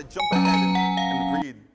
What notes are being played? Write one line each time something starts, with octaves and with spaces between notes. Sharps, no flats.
G#5
F#3 C#4 A#5
A#5
G#5
F#5
F5